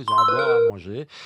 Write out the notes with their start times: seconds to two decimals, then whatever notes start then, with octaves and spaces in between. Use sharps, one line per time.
0.08 C6
0.18 E6
0.28 B4
0.39 A#4